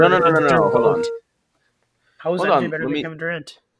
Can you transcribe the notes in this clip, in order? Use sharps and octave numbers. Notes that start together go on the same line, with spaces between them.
B4
B4
A#4